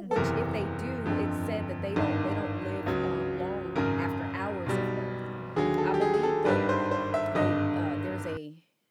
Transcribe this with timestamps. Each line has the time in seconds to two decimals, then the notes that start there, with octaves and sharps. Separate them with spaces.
0.11 A4
0.16 F#1 E2 C3 A#4
1.06 G1 F2 D3
1.96 G#1 G2 D#3
2.86 C#2 C#3 F#3
3.76 G#1 F#2 C#3 A#4
4.66 B1 B2 G3
5.56 D#2 D3 F#3 G#4
5.78 A4
5.94 G4
6.01 G#4
6.14 G#4
6.23 A4
6.45 G#1 G2 D#3 G3 B4
6.69 C5
6.91 C5
7.14 E5
7.35 G#1 G2 D3 D#5